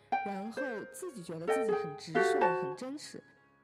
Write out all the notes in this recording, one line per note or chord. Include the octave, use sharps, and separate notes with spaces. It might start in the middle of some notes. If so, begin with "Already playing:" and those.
G5
C5
A4 D#5 G5
G#4 G5
F#4 G4 A4 F5
F#4 C5 A5